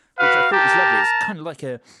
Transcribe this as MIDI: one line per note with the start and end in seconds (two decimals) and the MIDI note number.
0.19 0.46 66
0.19 0.46 71
0.19 0.48 77
0.52 1.01 67
0.52 1.31 70
0.52 1.31 81
0.52 1.31 82